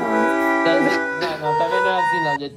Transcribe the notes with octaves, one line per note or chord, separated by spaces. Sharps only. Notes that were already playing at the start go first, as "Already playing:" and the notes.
Already playing: C#4 E4 G4
B4
B4
A#4
B4
A#5